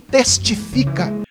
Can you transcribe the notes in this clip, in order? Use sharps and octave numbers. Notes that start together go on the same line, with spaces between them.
F#2
F#2
G#3
E3
C#3
E3
G#3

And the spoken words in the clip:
testifica